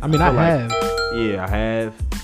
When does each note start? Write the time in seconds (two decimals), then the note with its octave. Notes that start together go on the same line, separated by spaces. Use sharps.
0.12 C5 G5 E6
0.70 A#4 E5 G5 E6
0.98 F6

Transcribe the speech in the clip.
I mean, I, feel like- have. Yeah, I have.